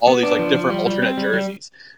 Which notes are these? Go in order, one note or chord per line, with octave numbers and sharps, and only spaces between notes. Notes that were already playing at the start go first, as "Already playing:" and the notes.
B3
D4
F3
F3
G3
G3
C4
G3
G3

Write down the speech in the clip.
all these like different alternate jerseys.